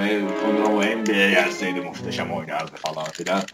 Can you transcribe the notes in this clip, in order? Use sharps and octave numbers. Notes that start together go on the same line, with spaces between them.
C#4 D#4 E4 G#4 C#5
A4
G#3 F4 C7
C#4
G2 B2